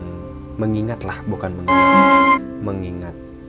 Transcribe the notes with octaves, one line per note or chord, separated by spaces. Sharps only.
C#4 C6